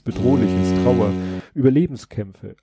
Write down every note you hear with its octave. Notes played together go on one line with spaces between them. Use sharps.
F#2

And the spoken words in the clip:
Bedrohliches, Trauer, Überlebenskämpfe,